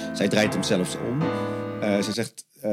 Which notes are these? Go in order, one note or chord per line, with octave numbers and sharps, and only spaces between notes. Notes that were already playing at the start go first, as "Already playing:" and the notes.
Already playing: F2 E3 A3 C4 E4
E1 D2 C3 E3
A2 G#3 B3 D4
D4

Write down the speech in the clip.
Zij draait hem zelfs om. Zij zegt,